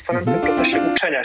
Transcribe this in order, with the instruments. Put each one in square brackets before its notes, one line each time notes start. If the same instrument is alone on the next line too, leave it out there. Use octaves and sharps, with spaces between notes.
[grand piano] F4 A4
D4 F4
C4 E4
D4 F4